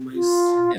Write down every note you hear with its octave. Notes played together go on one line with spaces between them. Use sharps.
F4